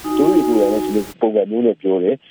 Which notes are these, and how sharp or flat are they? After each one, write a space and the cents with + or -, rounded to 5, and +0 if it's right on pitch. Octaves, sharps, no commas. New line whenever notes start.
D#4 +0 F#4 +0 G#5 +0